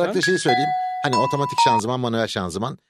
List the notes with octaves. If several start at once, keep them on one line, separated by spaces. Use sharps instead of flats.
G#6
F#5
B5
A#5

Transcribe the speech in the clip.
olarak da şeyi söyleyeyim. Hani otomatik şanzıman, manuel şanzıman.